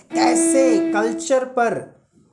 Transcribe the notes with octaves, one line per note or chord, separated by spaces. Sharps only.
E4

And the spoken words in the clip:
कैसे कल्चर पर